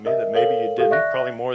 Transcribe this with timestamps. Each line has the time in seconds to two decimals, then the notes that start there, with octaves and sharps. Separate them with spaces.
0.06 A#4 D#5 E5
0.35 A4 A#4 C#5 F5 F#7 G7
0.78 G4 A4 F5
0.91 D5 E5 C#6 F#6 A#6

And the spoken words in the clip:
me that maybe you didn't, probably more